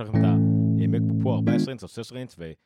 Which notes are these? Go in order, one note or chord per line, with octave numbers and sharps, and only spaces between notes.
A2 E3 A3 C#4
D#3 G#3 B3 D4 F4